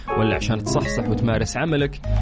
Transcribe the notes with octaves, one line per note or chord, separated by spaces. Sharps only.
F#4 G#4 A4 C#5 G#5 C#6
G#2
C3 G#3 E4 F4
G#3 C#5 A#6 B6
G#2 A#3 B3 D4
D#2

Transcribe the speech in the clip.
ولا عشان تصحصح وتمارس عملك.